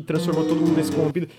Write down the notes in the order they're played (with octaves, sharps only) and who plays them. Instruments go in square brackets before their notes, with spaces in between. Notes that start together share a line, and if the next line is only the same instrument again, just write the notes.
[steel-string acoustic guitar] F3 [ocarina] B4
[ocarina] D#4 [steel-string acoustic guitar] F#4 A#4
[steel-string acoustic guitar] C3 F3
G2 C#3 D4
[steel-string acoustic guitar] A2 C#3 [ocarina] A4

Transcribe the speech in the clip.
transformou todo mundo nesse corrompido.